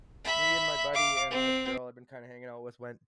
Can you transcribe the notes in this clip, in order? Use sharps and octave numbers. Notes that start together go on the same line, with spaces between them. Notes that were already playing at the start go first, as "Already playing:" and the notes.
E5 B5
F5 D6
C4